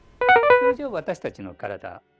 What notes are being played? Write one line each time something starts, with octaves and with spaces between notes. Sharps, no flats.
B4
F#5
A#4
D5
B4